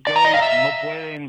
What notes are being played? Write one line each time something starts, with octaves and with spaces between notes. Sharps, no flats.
D5
A#5
D#5
F5
E5